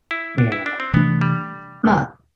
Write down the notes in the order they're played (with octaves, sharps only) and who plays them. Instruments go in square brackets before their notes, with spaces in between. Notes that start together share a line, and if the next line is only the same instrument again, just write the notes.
[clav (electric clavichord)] E4
D4
E4
D4
C4
[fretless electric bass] C3 E3 A3 D4 [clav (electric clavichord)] B3
[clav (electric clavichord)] G3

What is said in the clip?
えー、まあ、